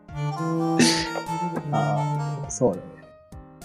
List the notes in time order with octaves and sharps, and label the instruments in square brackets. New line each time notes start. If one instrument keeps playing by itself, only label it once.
[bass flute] D3 [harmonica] D4
[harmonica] G4
[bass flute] E3 [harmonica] F4
[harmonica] G4
A4
A#4
[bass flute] E3 [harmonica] A4
[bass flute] F3
E3
D3
[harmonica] A#4
A4
A#3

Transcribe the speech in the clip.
ああ、そうだね。